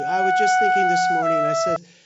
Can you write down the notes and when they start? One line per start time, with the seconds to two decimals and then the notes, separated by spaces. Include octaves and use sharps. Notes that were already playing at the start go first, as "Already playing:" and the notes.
Already playing: F#5
1.22 E5